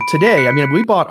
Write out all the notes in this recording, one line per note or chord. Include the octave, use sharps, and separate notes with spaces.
B5 D7
B6
F#6 C#7